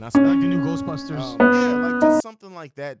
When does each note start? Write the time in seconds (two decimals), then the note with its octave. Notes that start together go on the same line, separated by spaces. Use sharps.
0.15 C#4
1.40 B3
2.02 D#4